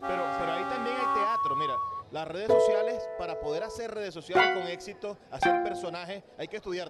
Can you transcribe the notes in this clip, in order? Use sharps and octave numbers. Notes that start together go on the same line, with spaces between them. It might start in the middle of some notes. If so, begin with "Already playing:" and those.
C#4 G4 F5
C#6
A4 B4 E5
F#4 F5 F#5 B5
F4 G5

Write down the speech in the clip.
Pero, pero ahí también hay teatro. Mira, las redes sociales, para poder hacer redes sociales con éxito, hacer personajes, hay que estudiar